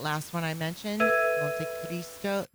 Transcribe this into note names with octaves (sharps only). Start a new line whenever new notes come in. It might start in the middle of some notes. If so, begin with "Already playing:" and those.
A4 B4 E5 E6 G#6 D#7